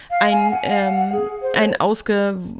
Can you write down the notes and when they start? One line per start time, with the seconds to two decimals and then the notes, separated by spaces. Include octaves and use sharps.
0.11 F5
0.31 G#5
0.51 F#5
0.70 F5
0.84 F#5
0.98 F#5
1.12 G#4
1.42 C5
1.56 C#5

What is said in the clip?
ein, ähm, ein, ausge,